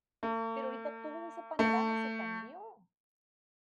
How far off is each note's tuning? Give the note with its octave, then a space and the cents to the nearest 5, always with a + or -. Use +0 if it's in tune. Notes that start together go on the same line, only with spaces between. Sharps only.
A3 +45
A3 +20